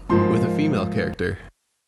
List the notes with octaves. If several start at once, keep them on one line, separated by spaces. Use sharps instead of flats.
G#2 F3 A#3 C6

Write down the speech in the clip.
with a female character.